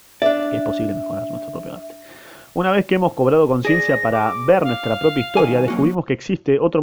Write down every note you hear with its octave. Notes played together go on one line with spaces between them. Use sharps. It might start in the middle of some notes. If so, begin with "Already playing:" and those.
D4 D5 E5
G#4 D5 A#6
D6
F5
C2 D#3 G#5
F#3 A#3 F#4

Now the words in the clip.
Qué es posible mejorar nuestro propio arte. Una vez que hemos cobrado conciencia para ver nuestra propia historia, descubrimos que existe otro